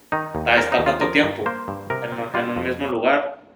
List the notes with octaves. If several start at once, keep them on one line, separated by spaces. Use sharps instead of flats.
D#3 D#4
D#2
C4 A#4
D#4
D#2
F4
F3 A#4
G2
A#3 C5
G2
C3 A#4
C4
G3 F4
F2